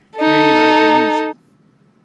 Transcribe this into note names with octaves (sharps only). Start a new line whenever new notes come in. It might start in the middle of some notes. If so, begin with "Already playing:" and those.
D#4 A4